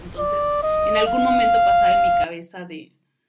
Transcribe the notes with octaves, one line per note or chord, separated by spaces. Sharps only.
D5
D#5
F5